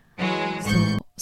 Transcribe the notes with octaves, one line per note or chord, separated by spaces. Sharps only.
E3 F#3 G#3
A1 G#2 C#6 G6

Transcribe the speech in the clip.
そう。